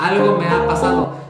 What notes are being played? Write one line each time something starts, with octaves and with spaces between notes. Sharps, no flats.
D3 C5
D2 A#4
C4 A4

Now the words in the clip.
algo me ha pasado.